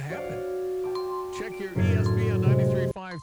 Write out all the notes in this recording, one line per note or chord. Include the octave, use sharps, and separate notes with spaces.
F#4 C#5 D5 F5
G5 A5 D6
D7
F#1 F#2 A2 A4 G#6 A6
C3 G#3